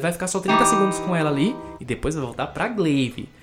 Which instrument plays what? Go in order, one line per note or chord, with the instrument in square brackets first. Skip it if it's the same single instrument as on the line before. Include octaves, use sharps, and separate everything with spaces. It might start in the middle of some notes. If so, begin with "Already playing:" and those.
[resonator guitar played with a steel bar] E3 D#4 G4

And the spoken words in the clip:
vai ficar só 30 segundos com ela ali e depois vai voltar pra glaive.